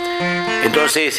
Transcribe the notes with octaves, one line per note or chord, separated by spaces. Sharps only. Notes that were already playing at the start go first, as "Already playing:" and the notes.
Already playing: F4
F3
A3
A#3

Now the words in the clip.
Entonces